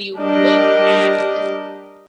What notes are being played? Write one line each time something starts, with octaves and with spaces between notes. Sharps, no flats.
G3 D4 G4 A#4 D#5